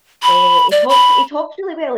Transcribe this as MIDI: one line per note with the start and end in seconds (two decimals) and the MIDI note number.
0.23 0.67 83
0.71 0.84 74
0.89 1.22 83